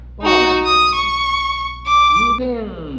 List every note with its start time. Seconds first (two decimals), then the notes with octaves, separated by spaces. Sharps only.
0.22 D#4 F#4
0.66 D#6
0.95 C#6
1.86 D6